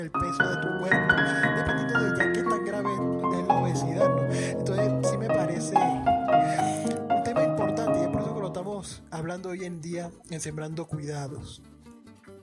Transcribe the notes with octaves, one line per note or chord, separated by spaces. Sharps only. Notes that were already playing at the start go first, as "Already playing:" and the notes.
C#3 D#6
D#2 F#6
F#3
D#2 A#6
F#6
C#3 G#6
D#2 A#6
C3 G#6
F2 F6
F3 A#6
A#3 C#6
C3
C6
F2
F2 C6
F1 G#5
C#3
F1 C#5
F2
F1
C3 D#5
C2 C#5
D#3 D#5
A#3
G#5
C3 F#5
C2 F5
D#5
D#3 F5
G#2 F#5
A#3
C#4 F5
D#3 D#5
G#2 D#5
C#3 D#5
D#2